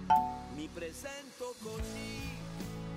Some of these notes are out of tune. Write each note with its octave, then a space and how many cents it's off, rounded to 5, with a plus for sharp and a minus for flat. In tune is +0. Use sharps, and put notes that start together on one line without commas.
F#5 +0 A5 +0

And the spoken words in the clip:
Mi presento così,